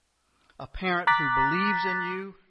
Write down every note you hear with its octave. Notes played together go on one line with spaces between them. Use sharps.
A#5 D6 F#6 A6 B6